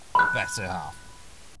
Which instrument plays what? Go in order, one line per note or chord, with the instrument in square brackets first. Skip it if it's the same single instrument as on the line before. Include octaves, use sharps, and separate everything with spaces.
[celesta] B5 F#6